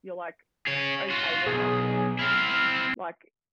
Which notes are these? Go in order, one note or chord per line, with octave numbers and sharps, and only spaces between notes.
G#4 C#5
F4 F#4
B1 G#4
C4 E4 F6